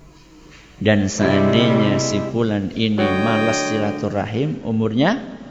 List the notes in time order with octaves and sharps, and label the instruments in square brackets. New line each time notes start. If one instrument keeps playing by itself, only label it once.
[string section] C3 G3 [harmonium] G#3 E4 E5
[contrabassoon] D3 [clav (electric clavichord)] F#3 F#4 [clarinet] C#5 [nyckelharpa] D#5 G5